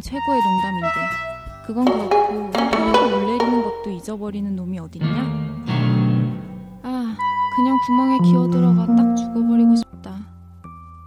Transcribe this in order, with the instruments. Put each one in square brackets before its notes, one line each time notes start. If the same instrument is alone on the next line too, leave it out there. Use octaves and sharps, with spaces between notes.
[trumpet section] A#5
E5
[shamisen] F#3
G#4
A#3 C#4
A3
B4
A#4
[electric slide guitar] D#3 A3 A#3
B2 D3 D#3 F#3 A3
[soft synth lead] B5
F3
A#3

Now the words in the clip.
최고의 농담인데. 그건 그렇고 토하고 물 내리는 것도 잊어버리는 놈이 어딨냐? 아, 그냥 구멍에 기어 들어가 딱 죽어버리고 싶다.